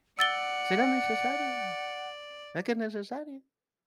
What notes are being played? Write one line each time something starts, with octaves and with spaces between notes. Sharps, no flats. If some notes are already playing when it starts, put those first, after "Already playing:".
D5 F#5 E6 A6 C#7 G7